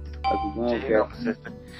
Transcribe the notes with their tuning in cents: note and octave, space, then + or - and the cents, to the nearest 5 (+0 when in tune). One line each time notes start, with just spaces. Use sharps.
G5 +0 C6 +0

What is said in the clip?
Así como que... Pues, este,